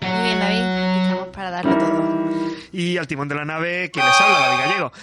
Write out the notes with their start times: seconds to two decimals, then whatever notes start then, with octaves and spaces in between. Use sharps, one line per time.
0.02 F#3 F#4
1.63 D#3 E3 G3 E4 A#4
3.97 C#5 G5 G#5 D#6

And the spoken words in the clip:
Muy bien, David. Aquí estamos para darlo todo. y al timón de la nave quien les habla, David Gallego.